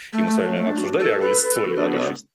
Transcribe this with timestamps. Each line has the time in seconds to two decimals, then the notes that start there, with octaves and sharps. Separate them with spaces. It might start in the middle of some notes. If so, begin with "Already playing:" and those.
0.13 A3
0.27 A3
0.42 F#3
0.56 A3
0.67 D4
0.78 F#4
1.00 A4
1.21 B4
1.43 B4
1.54 A4
1.65 F#4
1.76 D4
1.87 B3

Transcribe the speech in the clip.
и мы с вами обсуждали о роли соли да, да.